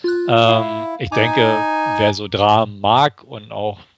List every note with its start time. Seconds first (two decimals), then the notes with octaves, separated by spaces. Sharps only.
0.04 F4 F#6
0.49 E4 F5
1.12 D#4 G#5 A#5 D6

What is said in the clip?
ähm, ich denke, wer so Dramen mag und auch